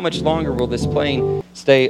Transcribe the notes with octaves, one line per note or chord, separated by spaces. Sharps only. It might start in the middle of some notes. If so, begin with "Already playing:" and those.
D2 C3 F3
B4
G1 G2 D3
G4